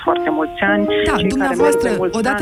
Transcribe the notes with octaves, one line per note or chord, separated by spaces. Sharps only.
F4
D#4
G#4
A#4